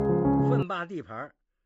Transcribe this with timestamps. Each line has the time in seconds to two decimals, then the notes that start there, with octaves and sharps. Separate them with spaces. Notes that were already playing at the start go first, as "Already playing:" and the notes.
Already playing: C#2 C#3 G#4
0.09 F3
0.25 C#2 C#4
0.40 C#3